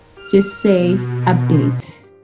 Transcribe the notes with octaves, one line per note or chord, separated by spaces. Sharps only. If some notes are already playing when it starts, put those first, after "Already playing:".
F6
B2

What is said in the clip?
Just say updates.